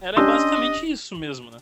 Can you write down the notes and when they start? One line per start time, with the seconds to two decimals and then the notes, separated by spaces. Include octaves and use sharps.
0.17 C#4 D4 G4 D#5 C6 E6 G6